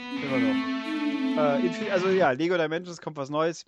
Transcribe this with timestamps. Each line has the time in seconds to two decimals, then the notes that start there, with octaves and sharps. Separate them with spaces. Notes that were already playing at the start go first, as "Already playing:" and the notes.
Already playing: B3
0.11 C#4
0.17 G#3
0.28 A3 C4
0.85 D#4
0.97 D4
1.08 C#4
1.19 C4
1.31 B3
1.82 G#3
1.99 F#3
2.11 C#3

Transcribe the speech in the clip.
Immer noch. Äh, also ja, Lego Dimensions kommt was Neues.